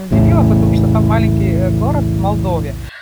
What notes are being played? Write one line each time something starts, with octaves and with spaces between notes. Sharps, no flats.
B1 E2 A2 C#3